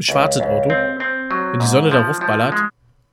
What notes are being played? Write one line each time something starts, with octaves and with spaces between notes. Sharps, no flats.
C#2
C#2
C4
C4
F#3
G#2
F3
F3
G#3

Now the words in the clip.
ein schwarzes Auto. Wenn die Sonne da ballert,